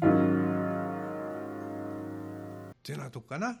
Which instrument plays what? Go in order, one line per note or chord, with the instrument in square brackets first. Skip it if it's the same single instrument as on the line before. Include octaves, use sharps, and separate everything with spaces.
[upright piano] G#2 D#3 F#3 C#4 F4